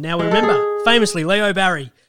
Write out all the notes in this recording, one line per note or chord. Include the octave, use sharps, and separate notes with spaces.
G#3
A4
G#4